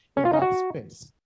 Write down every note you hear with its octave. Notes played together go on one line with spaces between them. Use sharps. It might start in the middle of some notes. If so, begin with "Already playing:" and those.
C#4
F4
D#4
F#4